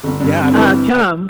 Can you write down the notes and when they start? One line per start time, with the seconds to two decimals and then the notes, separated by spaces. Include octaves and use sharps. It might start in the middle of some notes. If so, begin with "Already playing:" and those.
0.04 G1
0.20 G2
0.36 C4
0.51 E3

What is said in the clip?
Yeah, I don't, uh, Tom.